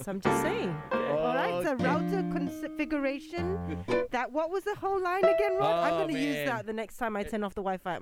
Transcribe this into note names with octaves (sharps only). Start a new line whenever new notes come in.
C#2 G3 A#3 F4 A4
A#3 C5
F3 D4
D#4
F2
E4 F4 G#4 A#4 B4 D5
E5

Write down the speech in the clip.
So I'm just saying. Okay. All right, the Okay. router configuration. that what was the whole line again, Rod? I'm Oh, going to use that the next time I turn off the Wi-Fi at